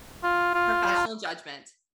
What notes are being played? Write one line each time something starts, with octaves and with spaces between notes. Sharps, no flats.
F4
F4